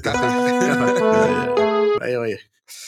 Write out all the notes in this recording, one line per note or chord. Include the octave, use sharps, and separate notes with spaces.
B3 B4
A3
B3
A3 G#4